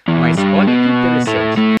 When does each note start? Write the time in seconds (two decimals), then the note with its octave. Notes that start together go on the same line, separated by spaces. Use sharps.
0.08 E2 E3
0.37 G2 G3
0.67 B2 B3
1.27 A2 A3
1.57 A2 A3